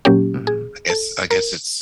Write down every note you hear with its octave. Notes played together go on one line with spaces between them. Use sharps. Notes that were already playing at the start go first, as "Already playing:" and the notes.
A#2 F#3 A#3 C#4 G4
G#4
A4
A#4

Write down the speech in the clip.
hmm I guess I guess it's